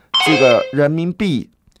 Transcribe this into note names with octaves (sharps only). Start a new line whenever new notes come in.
C6
F#5
G#4
C5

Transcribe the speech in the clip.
这个人民币